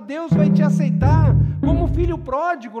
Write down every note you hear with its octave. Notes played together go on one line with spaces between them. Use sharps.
E3 G3
C2 F#2 A2 D3
G#1 C#2 C#4